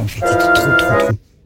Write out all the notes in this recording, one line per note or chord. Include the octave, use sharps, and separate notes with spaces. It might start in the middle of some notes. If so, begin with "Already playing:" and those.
F2 E3 F3 F5
C#2 G2 E3 G#3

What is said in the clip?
en fait. C'était trop, trop, trop.